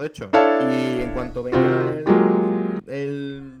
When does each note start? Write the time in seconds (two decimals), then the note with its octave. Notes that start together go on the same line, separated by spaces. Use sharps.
0.33 D4 E4 A4 C#5 F5 A5
1.52 C3 C4 F4 F#4
2.06 F#3 G#3 A#3 F4 G4